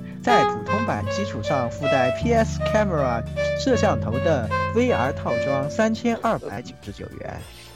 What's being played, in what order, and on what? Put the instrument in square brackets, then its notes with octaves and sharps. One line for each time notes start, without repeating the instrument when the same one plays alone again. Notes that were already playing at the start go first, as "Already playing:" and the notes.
Already playing: [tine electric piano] C3 D#3 F#3 B3 E4
[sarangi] G#4
[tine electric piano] G2 E3 A3 [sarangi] C5
[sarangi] C#5
D5
E5
[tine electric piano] D#2 D3 F3 A3
[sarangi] D#5
D#5
D5
[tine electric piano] F#2 D#3 G#3 [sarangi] C#5
[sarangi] C#5
C5
C#5
[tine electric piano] G2 E3 A3 C4 F4 [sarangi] D5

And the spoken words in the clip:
在普通版基础上附带 PS Camera 摄像头的 VR 套装三千二百九十九元，